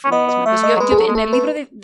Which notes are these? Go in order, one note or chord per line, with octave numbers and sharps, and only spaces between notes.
C#4
B3 D#5
D#5
A3 E5
D#5
F#3
G#3 B4
G#4
F#3 A4
G#3
A3 A4
B4